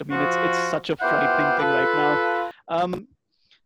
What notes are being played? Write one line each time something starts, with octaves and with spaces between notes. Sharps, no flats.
F3 F#4
B3 E4 F4 G4 C5 F#5
F4 A4 B4